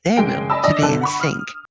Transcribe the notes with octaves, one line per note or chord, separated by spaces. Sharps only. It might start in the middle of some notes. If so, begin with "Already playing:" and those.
F#1 G#3 G5 D7
D5 D#5 G#5 A5 B5 E6
D4 D5 D#5
G1 D3 A4
F#5 B5 C#6
D#6 F6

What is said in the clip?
their will to be in sync.